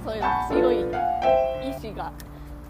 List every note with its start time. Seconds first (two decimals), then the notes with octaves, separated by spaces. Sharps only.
0.21 F#5 G#5 A5 B5 C#6 G6
0.50 B3 D4 F4 A4
0.93 F5 F#5 G#5
1.22 C5 E5 G5